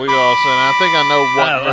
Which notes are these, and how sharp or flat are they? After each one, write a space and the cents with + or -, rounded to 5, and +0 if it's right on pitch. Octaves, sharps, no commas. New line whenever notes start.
B5 +0 D6 +10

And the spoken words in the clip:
We all said. I think I know what Oh.